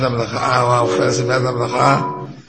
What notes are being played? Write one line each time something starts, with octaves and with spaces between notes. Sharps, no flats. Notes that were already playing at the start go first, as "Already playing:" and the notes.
C#6
D4 F#4 A#4 C#5
B5
C6
B5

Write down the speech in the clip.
למלאכה, או הרופא הזה מיד למלאכה,